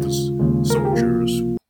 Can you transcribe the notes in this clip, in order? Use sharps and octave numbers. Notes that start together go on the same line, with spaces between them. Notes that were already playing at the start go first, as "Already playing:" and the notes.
Already playing: D#2 C#3 G#3 F4
D#2 C#3 G#3
A#4
G#4
G4
C#2 C3 F3 A#3 F4